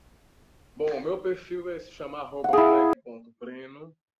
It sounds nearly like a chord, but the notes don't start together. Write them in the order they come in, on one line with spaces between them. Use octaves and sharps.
F#5 F5 G#4 E4